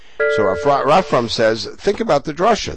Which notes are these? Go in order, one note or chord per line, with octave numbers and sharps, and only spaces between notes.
A4 D5 F6 G#6 B6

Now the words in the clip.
So Rafram says, think about the drasha.